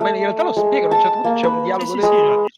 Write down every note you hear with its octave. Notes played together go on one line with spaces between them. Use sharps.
A3
G#3
A5
A#3
B4
G#3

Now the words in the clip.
ma... in realtà lo spiegano, a un certo punto c'è un dialogo sì, sì, sì, no,